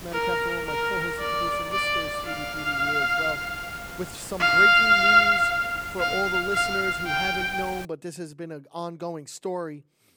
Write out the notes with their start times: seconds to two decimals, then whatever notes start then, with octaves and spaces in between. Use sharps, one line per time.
0.12 A#4
0.67 A#4
1.19 D5
1.73 D5
2.26 F5
4.40 F5
6.00 F5
6.53 F5
7.06 G5